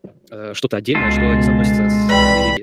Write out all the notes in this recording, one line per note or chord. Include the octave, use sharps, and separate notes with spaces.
C#2 B2 G#3 F4 A4
C2 E3 B4 D5 G5 B5